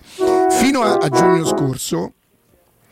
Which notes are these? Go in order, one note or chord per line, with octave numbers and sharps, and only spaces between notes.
A#2 F#3 A#3 E4 F#4
A#2 F#3 B3
C#2 B2 G#3 B3 F4 G4
B2 G3 A#3 E4 F#4
D2 C3 D#3 G#3 E4 F#4